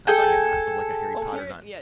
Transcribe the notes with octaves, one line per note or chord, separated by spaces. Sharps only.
G#4 A4 G5 G#5